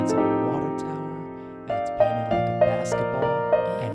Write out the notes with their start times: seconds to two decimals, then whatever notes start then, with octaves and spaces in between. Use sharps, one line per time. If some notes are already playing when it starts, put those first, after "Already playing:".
Already playing: A2 F3 C4 D#4
0.09 A4
0.18 D#4 G4
1.70 D5 F5
2.00 D#5 G5
2.31 A#2 F3 D5 F5
2.61 C5 D#5
2.92 A#4 D5
3.22 A#4 D5
3.52 C5 D#5